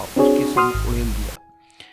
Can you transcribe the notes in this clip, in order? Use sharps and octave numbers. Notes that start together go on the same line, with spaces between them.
C4 D4 F#4 G#4 C#5
F#4 C6 D#6 F6
G#1